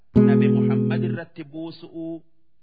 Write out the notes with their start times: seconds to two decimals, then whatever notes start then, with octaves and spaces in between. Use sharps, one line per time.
0.16 B2 G#3